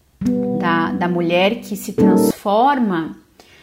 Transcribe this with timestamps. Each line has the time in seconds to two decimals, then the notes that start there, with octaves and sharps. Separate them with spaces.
0.21 G3 B3
1.98 G3 A#3 C#4 D#4 A4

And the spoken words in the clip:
Da, da mulher que se transforma